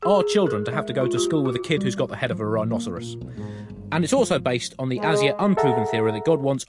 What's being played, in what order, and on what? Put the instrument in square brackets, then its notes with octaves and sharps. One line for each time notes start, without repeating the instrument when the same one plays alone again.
[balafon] G#4
G#4
A#4
G#3
F4
G4
F#4
[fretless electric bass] G3
F3
A#2
A#3
A#2
B1
G#2
G1
F3
G#1
[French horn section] G#3
[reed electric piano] G#4 A4 E5 F#5 A#5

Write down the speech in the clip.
our children to have to go to school with a kid who's got the head of a rhinoceros. And it's also based on the as yet unproven theory that God wants